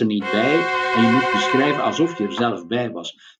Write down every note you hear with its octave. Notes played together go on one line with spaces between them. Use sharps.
F#4 C5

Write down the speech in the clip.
er niet bij en je moet beschrijven alsof je er zelf bij was.